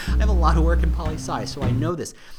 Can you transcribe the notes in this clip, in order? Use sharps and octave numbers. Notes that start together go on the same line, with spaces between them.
B1
C3
A#2 E4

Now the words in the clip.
have a lot of work in poli sci, so I know this.